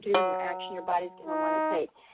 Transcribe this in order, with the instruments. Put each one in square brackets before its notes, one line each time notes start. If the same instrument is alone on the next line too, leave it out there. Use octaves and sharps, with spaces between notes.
[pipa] F#3
[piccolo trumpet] D#4